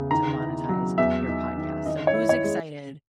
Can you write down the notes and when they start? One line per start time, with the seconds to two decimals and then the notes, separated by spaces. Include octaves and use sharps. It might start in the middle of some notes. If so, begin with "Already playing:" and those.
Already playing: E2 C#3
0.11 D#3 A#5
0.40 E4
0.69 F#3
0.98 E2 E5
1.27 D#4
1.57 D#3
1.86 D#3 D#5
2.07 C#5
2.14 E4
2.29 C#5
2.44 G#3